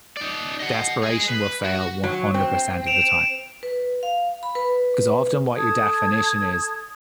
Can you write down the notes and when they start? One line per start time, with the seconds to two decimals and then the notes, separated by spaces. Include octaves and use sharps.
0.17 D#4 D5
0.60 D#5 F#5
1.03 G#4 D#5
1.29 B4
1.65 F#4
2.04 F#3
2.34 C4
2.87 D7 E7 F7
3.63 B4
4.03 F5
4.43 B5
4.55 B4
5.56 A4 A5 D#6 G#6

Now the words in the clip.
Desperation will fail 100% of the time. Because often what your definition is